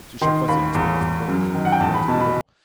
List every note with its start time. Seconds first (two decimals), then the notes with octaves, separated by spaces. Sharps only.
0.21 D#3 C6
0.48 D#2 B5
0.75 E2
1.01 E2
1.28 F#2
1.55 D#3
1.65 F#5
1.72 G5
1.80 E2 A5
1.94 B5
2.08 B2 A5
2.20 B5